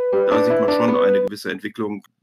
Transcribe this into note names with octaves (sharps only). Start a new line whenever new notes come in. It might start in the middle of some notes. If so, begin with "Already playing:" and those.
Already playing: B4
G3
D4
E4
D4
B3